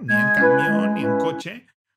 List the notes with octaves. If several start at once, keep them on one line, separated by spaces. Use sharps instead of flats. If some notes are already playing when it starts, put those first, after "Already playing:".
G#3 G#6
C#4 E4 B4
G#3
C#4 E4 B4